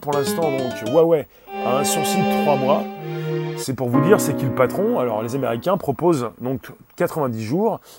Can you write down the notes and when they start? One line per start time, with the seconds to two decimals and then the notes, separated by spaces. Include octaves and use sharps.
0.13 G#4
0.26 G#3
0.42 E4
0.58 F4
0.71 D4
0.86 D#5
1.50 G#3 G4 C5 D5
2.95 D#3 F4 A#4
3.93 B2 C#4 D#4 C6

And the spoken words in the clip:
Pour l'instant, donc, Huawei a un sursis de 3 mois. C'est pour vous dire, c'est qui le patron Alors les Américains proposent donc 90 jours.